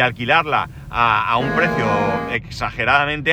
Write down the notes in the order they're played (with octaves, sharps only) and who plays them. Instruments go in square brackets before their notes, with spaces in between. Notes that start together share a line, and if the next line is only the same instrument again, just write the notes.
[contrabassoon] A1 [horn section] G#3 A#3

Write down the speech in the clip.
alquilarla a, a un precio exageradamente